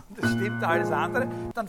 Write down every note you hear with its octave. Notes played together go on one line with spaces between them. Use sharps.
A#2 F#6
F3 G#3
A#2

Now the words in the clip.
und das stimmt alles andere, dann